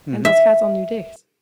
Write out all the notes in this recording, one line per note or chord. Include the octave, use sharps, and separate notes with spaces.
E5